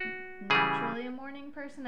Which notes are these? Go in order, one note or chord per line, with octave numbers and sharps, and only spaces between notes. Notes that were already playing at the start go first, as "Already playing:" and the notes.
Already playing: F#4
C#3 E3 G3 G#4